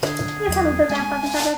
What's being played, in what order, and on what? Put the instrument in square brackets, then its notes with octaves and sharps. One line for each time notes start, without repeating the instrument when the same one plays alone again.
[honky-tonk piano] D3 [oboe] G#4
[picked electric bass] E2 F#3
[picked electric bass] G#3 [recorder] G#5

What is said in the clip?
E essa luz tá virada pra tentar ver